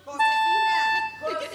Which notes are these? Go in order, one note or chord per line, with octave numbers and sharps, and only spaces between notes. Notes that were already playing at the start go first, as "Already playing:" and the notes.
A5